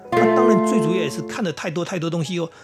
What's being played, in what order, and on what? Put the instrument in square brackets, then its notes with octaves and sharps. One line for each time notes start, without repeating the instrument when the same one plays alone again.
[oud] A3 F4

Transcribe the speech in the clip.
那当然，最主要也是看了太多太多东西哦。